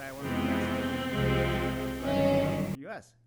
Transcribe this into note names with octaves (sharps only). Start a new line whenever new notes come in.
F2 C3 E3 G#3 B3 C4
C2 C3 F3 G#3
G1 G2 D#3 F#3 C#4